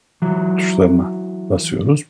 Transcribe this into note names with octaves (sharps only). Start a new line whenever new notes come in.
E3 F#3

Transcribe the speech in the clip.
tuşlarına basıyoruz.